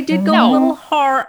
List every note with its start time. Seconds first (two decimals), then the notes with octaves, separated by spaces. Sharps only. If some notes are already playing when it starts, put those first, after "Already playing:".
0.11 F#3
0.21 G3
0.31 A3
0.40 A#3
0.50 C4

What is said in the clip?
did go No. a little hard.